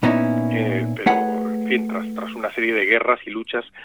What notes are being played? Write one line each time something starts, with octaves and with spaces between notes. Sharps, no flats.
A#2 B3 C#4 D#4 E4
A3 E4 G#4 B4 C#5 F#5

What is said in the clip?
eh, pero, en fin, tras, tras una serie de guerras y luchas